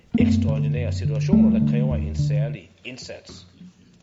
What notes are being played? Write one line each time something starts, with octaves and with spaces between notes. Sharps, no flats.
A#3
F#2 A3 B3
D3
F#2
D3
D#2 G3 A3
D3
D#2
D3